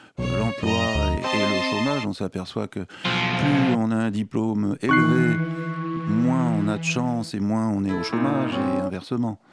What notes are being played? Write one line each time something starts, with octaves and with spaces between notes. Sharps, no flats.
B1 C#5
F#2 D#5 A#5
D2
C4 D#5 A5 C6
B1 F3
D#3 E3 C#6 F#6 C7
E4 A4
A#2 D#4
C4 C#4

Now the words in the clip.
euh, l'emploi et, et, le chômage, on s'aperçoit que plus on a un diplôme élevé, moins on a de chance et moins on est au chômage et inversement.